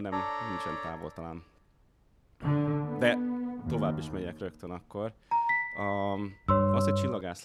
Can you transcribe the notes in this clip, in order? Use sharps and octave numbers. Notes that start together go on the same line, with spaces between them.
D4 A4 C#5 D5 A#5
D3
B3
D#2
A#5
B6
G2 C#5 C6 E6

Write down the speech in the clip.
nem nincsen távol talán. De tovább is megyek rögtön akkor. Um, az, hogy csillagász